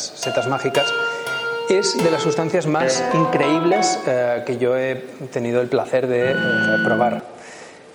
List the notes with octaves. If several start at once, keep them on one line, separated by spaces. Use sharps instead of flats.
F5
A#4
A#4
A4
C3
B3
C5
B3
E4
C#5 F#5
E3 F#3 A3 C4 F#6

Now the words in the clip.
setas mágicas, es de las sustancias más increíbles eh, que yo he tenido el placer de eh, probar.